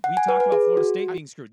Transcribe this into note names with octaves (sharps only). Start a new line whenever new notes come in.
F#5
G#5
B4
B4
G#4
F#4